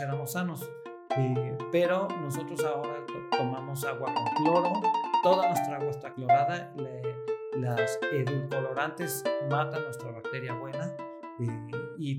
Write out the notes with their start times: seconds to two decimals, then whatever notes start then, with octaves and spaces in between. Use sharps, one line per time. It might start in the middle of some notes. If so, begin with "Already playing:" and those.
Already playing: F5
0.12 A#4
0.36 F4
0.61 A#4
0.85 F4
1.10 F4 E5 G5
1.35 A4
1.60 F4
1.85 F4
2.10 F4
2.34 D4
2.59 A#4
2.84 F4
3.08 F4
3.32 A#4 G5 A#5
3.57 F4
3.82 A#4
4.07 D4 A5
4.16 A#5
4.26 A5
4.32 D4 A#5
4.45 A5
4.55 D4 A#5
4.65 A5
4.74 A#5
4.82 A4 A5
4.94 A#5
5.04 F4 A5
5.14 A#5
5.23 A5
5.30 D4 A#5
5.42 F5 A5
5.54 D4 E5 G5
5.80 A4
6.05 F4
6.29 F4 D5 F5
6.54 F4
6.78 A4
7.04 A4
7.28 A4
7.52 A4
7.77 A4 C5 E5
8.02 F4 C5
8.27 F4 D5
8.51 A#4 C5
8.77 E4
9.01 G4
9.25 E4 D5
9.51 A#4
9.76 A#4
9.99 E4
10.24 A#4
10.49 E4
10.73 E4 D5
10.99 E4
11.23 E4
11.48 D4
11.73 A#4